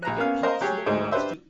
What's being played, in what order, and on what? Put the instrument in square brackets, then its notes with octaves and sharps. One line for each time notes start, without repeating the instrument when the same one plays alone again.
[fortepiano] A#1 A#5 F#6
A#3 B3 C#4 F5
A#4 C5 D#5 F5 A#5
F#3 G4 G#4 C#5
D2 G#2 C5
D4 G4 B4 C5 E5